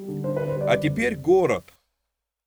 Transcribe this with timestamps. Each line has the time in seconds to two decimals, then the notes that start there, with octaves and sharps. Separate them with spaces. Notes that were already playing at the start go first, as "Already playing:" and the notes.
Already playing: G3
0.08 D3
0.24 D4 C5
0.36 B4
0.40 D3
0.48 C5
0.56 G3 D5
0.73 F2